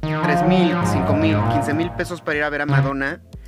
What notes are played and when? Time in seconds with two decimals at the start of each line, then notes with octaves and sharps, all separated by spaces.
0.03 D#3
0.23 F3
0.42 F#3
0.62 F3
0.81 G#2
0.95 F#2
1.08 G#2
1.22 G#2
1.41 A#2
2.69 C#3